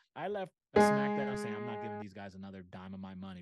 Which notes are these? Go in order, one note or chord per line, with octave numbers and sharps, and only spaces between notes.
G#3 G#4